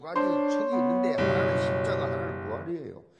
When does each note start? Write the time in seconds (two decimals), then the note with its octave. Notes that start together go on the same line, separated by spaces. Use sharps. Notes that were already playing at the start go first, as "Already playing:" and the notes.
0.16 D4 C5 C#5
0.72 B3
1.18 F#1 B2 G3